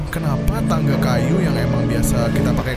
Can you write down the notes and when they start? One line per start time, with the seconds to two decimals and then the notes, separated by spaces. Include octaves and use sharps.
0.12 C#3 E3 A3 D5
0.49 C#5
0.86 G#4
1.60 D4